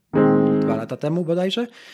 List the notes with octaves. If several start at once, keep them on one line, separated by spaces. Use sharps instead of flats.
D#3 G#3 C4